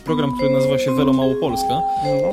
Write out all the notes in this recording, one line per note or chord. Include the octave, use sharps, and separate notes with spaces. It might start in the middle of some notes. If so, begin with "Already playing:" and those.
B3
C5
C4
G#4
G5
C5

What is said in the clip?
program, który nazywa się Velo Małopolska No.